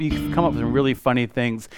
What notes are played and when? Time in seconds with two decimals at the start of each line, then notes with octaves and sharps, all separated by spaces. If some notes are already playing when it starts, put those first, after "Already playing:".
0.10 G1 D2 D#3 D4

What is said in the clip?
you've come up with some really funny things.